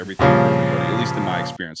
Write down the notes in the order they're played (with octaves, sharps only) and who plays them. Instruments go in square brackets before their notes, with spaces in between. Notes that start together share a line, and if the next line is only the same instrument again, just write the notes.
[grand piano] G2 A#2 C#3 F3